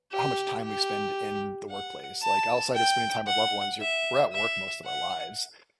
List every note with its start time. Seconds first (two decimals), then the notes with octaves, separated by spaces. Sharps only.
0.12 G4
0.64 G4
1.70 F#5
2.23 A5
2.75 G5
3.27 F#5
3.80 E5
4.33 E5
4.85 F#5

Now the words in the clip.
how much time we spend in the workplace. Like outside of spending time with loved ones, we're at work most of our lives.